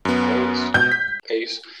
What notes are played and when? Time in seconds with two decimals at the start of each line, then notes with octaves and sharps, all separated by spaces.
0.05 F#2 B3
0.74 B2 G6
0.92 B6